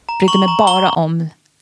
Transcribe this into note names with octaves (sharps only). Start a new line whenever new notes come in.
A#5
C#6 F#7
A#5
A#5 G7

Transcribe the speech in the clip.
brydde mig bara om